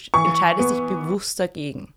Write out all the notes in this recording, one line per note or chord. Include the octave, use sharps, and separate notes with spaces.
E3 C#6
B3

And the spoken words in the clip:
entscheidest dich bewusst dagegen.